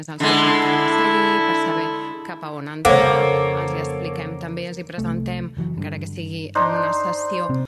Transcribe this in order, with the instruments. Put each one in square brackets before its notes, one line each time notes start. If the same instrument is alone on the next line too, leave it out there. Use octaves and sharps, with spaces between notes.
[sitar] D3 G#3 [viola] E4 [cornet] A4
[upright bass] F2 C#3 [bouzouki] A#3 [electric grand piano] A4 C#5 [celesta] C5 F#5 D6
[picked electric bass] C2 A3
F#1 E3 F#3
G2 D3
[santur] D4 D#4 C5
[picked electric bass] C3 C4